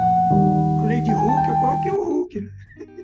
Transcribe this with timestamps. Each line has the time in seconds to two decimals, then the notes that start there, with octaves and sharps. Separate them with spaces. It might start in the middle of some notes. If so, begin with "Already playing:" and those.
Already playing: C2 A#2 F3 A3 F#5
0.31 D#2 D#3 G3
1.09 G5
1.18 G#5
1.29 A5
1.37 G5